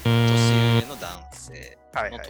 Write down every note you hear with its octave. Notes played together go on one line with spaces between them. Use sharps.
A#2